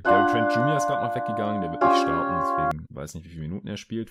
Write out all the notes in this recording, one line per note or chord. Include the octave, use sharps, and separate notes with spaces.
D4 F4 F#5 G#5
C#4 F4 G4